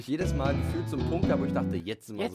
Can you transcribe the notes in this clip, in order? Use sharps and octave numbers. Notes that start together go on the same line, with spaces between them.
C#2 E3
E2 A2 C3
A2
D#2 B2
F#2 E3 B3 C#4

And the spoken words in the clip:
ich jedes Mal gefühlt so einen Punkt gehabt, wo ich dachte, jetzt sind wir jetzt,